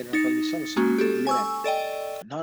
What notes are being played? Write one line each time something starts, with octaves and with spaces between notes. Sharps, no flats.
D#4 A6 C#7
G#3 A#3 C#4 F#4
G4 A4
G#5 C#6 E6
A4 D5 D#5 G5